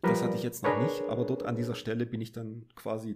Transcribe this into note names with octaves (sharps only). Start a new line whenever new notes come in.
F3 G3 A#4 B4 D5
D4 G#4 A#4 B4 C#5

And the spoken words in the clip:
Das hatte ich jetzt noch nicht, aber dort an dieser Stelle bin ich dann quasi